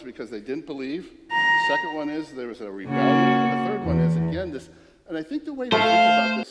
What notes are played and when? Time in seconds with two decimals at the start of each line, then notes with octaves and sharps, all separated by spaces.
1.32 A#5
2.87 C#3 A#3 F#4
3.83 E2
5.72 A3 A4 C5 F5